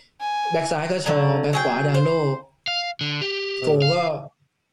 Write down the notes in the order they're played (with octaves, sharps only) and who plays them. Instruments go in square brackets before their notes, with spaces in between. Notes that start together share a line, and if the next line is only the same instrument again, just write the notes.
[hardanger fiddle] G#5
[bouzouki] D3 F#3
F#3 G#4 G5
C5
[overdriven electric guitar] F5
D3
G4
F5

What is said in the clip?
แบ็กซ้ายก็ชอ แบ็กขวาดาโลโกลก็